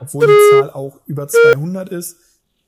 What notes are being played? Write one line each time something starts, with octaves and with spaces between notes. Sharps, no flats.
A#4
G#4
A#4